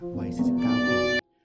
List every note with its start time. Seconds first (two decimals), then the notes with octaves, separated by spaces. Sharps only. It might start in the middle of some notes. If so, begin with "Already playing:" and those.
Already playing: F3
0.14 E1
0.39 E2
0.62 B1 D5
0.87 B2